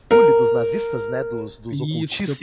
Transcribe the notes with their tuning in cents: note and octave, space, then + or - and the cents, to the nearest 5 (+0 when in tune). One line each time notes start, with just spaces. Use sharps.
A#4 -10